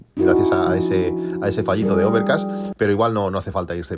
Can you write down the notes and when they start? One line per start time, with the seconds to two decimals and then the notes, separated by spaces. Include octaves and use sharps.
0.17 C#4 D#4 E4 F#4 A#4
0.67 F3 D4
1.82 G3 G#4 A#4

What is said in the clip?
gracias a, ese, a ese fallito de Overcast, pero igual no, no hace falta irse